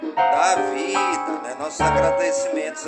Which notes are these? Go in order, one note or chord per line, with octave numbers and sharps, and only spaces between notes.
C5 F5 F#5 A#5
D4 G4 G#4
G5 G#5 B5 C#6 D#6 E6
D2 G5 A#5 C#6 F6
C#5